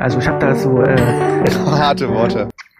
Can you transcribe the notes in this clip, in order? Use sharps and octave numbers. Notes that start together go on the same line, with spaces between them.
G2 D3 D4 F#4
D4 F#4
G3 A#3
G3
G2 D3 G3
F#3
A#3 D4
F#4 A4
F#4
D#4 G4
C2 A#2 F#3 A3
C2 A#2 G3
F#3
G3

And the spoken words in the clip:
Also ich habe da so äh, harte Worte